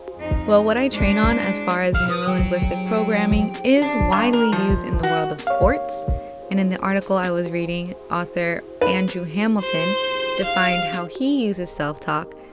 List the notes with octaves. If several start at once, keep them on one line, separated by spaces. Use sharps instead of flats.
F2 D#4
G#3 D4
B1 F5 F6
B4 D#6
F#3 G5
D4
G2
A#4
F3
F#4
C#5 F5
B4
C5
F5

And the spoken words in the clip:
Well, what I train on as far as neurolinguistic programming is widely used in the world of sports. And in the article I was reading, author Andrew Hamilton defined how he uses self talk